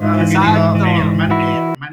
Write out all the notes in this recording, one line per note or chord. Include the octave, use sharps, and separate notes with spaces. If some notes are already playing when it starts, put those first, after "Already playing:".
Already playing: G#2 D#4 F4
E3
G#2
E3
G#2
E3 E4 F#4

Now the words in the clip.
No, que Exacto. digo, hermano, hermano.